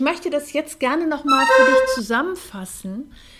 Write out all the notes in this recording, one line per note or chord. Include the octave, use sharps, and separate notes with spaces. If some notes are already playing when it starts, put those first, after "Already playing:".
E6
A#5
C5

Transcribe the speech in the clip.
möchte das jetzt gerne nochmal für dich zusammenfassen.